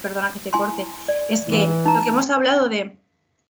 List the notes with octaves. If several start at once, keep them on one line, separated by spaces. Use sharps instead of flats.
E4 G#5 C6
D5
E3
D#4 A#5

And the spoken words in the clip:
perdona que te corte, es que No. lo que hemos hablado de